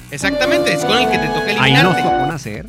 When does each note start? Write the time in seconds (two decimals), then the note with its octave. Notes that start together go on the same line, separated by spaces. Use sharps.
0.22 C#4 D5
0.32 D4
0.42 F4
0.52 D4
0.82 B3 F#5
0.97 A3
1.12 G#5
1.70 B3 F#5
1.80 D4
1.91 D4
2.01 F4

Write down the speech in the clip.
Exactamente, es con el que te toca Ahí eliminarte. nos tocó nacer.